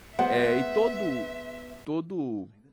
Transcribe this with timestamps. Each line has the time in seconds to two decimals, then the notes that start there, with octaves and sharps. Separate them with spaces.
0.19 G#3 B3 C5 E5 F#5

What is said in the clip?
É, e todo, todo